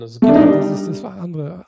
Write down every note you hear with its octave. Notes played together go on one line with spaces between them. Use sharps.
A3
D4
D#4
D4
G3